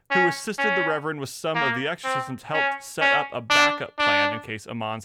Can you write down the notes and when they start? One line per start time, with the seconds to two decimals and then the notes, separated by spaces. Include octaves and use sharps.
0.11 C#4
0.59 C#4
1.55 A#3
2.04 C4
2.53 C#4
3.01 C#4
3.50 D4
3.99 D4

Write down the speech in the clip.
who assisted the Reverend with some of the exorcisms helped set up a backup plan in case Ammons